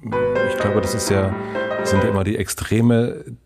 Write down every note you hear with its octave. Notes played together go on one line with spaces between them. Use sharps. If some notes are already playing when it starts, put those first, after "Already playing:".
B2 B4
G3 C5
B2 D#5
G3
A2
G3
A2 C5
D#5
G3
C5
B4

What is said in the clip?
ich glaube, das ist ja, das sind ja immer die Extreme,